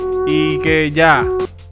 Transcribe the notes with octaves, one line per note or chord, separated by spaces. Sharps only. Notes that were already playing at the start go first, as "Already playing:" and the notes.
Already playing: F#4
F#4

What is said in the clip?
y que ya.